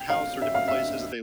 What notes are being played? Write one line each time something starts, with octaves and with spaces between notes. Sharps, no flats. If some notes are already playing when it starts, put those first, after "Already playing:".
Already playing: G5
F5
E5
F5
E5